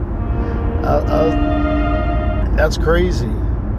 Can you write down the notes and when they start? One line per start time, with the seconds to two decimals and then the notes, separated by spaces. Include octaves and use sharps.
0.10 A#3
1.05 D3 D#5 F5